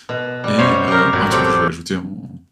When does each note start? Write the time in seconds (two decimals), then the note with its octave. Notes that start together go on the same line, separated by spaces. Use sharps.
0.09 B2
0.44 G3
0.58 F#2 C5 C#5
0.87 G4 A#4
1.13 A1 F#3
1.31 C4 G4 A4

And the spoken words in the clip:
Et euh, un truc que je voulais ajouter en